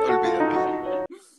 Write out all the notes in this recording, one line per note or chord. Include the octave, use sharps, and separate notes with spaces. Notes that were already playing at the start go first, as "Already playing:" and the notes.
Already playing: A4
F#4
F4
D#4
F#4
C#5